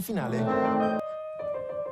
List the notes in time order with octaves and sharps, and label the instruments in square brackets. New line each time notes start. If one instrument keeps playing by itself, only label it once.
[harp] A2 E3
[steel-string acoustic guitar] F#3 A3 D4
[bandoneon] D#3 C4
G6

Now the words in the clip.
finale.